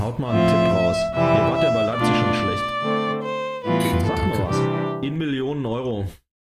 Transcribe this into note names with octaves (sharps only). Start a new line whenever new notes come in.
A2 F3 C4 F4 E5
F2 C3 E3 G3 E5
E5
B2 A3 D4 F4 D5
D3 A3 C4
C5
A2 E3 G3 B3 F4 B4
A4
C3 E3 G3 D4 G4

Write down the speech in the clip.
Haut mal einen Tipp raus. Ihr wart ja bei Leipzig schon schlecht. Ja, Sagt mal was. In Millionen Euro.